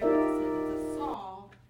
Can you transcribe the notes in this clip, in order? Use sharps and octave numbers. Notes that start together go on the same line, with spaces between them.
D#4 F4 G4 A#4 D5 E5